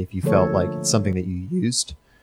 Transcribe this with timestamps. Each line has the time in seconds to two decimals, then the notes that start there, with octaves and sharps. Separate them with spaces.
0.23 D3 F3 A3 A#3 A4 C#5